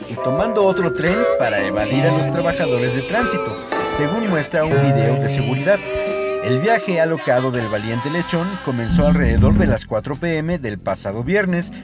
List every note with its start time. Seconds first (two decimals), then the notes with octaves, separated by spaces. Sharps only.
0.17 G4 C5 D#5 E5 B5 D6
0.66 F4 F#4 F6
1.10 G#4 B4 C#5 E5 E6 C7
1.57 C#4 D#4 C5 D5
1.90 C#3 C#4 D#4 G4 E5
2.29 C#4
2.64 A4 B4
3.17 F#4 A4 A#4 C#5
3.72 B2 E3 A4 D5
4.71 C#3
5.84 G4 D#5
8.89 F3
9.02 C#4
9.22 C#2
9.38 G#2
9.55 C#4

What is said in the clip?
y tomando otro tren para evadir a los trabajadores de tránsito, según muestra un video de seguridad. El viaje alocado del valiente lechón comenzó alrededor de las 4 pm del pasado viernes